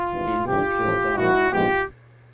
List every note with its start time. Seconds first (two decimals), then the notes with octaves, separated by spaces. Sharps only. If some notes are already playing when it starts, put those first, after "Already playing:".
Already playing: F4
0.11 G#1 G2 E3
0.46 G1 G2 E3 F4 G4
0.82 A1 A2 F3
1.16 A#2 F3 A#3 E4 F#4
1.51 A#1 G#2 F3 G#3 B3 F4 G4